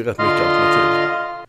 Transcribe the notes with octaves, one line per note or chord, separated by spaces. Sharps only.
D3 F4 D#5 F5 C6 F6